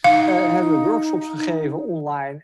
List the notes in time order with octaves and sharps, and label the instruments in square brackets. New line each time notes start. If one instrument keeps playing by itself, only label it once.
[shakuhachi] D#4 [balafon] F5